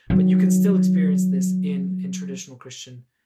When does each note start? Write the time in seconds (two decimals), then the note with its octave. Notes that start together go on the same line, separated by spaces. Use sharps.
0.10 D#3 F#3